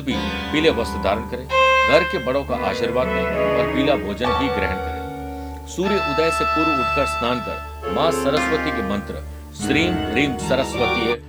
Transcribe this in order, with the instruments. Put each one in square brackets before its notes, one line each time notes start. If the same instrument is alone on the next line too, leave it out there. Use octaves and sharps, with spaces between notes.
[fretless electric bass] E1 G#3 C#4 [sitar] F3 A#3 B3 [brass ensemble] G3
[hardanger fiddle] C5
[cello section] B2 A#3 B4
F#3 A3 A4 B4 E5
C#3 E3 D4 G#4 C#5 D#5
D#4
[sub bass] D#2 [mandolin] C#4 A5 [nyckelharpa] A#4 F#5 [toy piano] B4 C#6 D6
[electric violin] E5 A5
[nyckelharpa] C4 C#5 [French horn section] F4 G#4 [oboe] A4
[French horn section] D#3 G#3 A#4 [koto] F4 [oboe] G4
[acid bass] D#1 [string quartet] F#2 D#3 F#5 [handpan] G#3 A3 D#4
[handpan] F#4
[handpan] E3 G#3 [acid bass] G3 [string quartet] A5 A#5
[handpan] F#4 G4 D5 [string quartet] A#4 G5 [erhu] D6